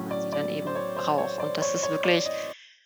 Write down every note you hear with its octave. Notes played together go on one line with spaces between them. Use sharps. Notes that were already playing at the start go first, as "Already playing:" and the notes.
Already playing: A2 F#3 A3 C#4
D5
D5
C5
C#5
C5
C#5
D5
C#5
C#5
D5
D#5